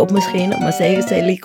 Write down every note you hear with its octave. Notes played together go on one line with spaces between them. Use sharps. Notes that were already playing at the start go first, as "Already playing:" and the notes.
Already playing: F#3
A#5
A#3
G5
G5
G3 F#5
D5
A#3
E5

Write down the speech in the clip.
op mijn schenen. Maar zij, zij leek